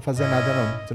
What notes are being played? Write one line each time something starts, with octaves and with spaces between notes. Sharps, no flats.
G#2 C#4 E4 D#5